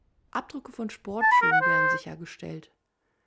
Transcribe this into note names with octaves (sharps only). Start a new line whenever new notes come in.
A5
B5
A#4
F#5
C5